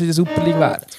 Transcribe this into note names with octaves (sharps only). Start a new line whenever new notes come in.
D4 D#4 D5
G#4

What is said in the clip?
in der Super League wären.